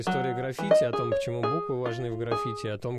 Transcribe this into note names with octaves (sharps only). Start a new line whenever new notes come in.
F#3
E3
D#5
G#4
C#5
G#4
F4
G#4